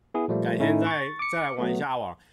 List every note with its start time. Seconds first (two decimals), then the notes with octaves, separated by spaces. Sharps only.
0.14 B3 E4 G#4
0.28 A#2 F3 G3 A3 A#3
0.60 A2 A3 C#4 D#4 E4
0.87 C#6 A6
1.19 D6 C#7
1.58 F#3 A3 B3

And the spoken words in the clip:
改天再再来玩一下阿瓦隆，